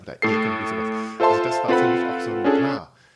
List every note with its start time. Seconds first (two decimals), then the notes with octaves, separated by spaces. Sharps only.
0.22 A2 A4 C7
1.20 F4 A4 C5 E5 A5 C6
1.68 C4 F4 A4 B4 F#5 B5
2.44 C#4 D4 G#4 A4